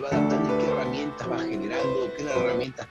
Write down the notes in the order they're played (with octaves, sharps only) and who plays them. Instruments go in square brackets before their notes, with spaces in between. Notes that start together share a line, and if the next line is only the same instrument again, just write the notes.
[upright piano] D2 D3 A3 D4 [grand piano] A4
[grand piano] G4
B4
C5
[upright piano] C3 F#3 C4 E4
[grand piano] B4
C5
C5
[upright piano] C2 C3 F#3 C4 [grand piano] B4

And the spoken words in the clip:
va adaptando y qué herramientas va generando, qué herramientas